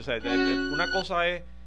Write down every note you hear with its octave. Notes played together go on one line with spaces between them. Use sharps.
C#4 F#6
F#4